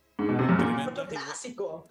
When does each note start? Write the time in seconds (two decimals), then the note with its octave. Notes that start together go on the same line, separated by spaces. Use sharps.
0.19 G#2
0.29 B2
0.39 C3
0.49 F#2
0.59 A#2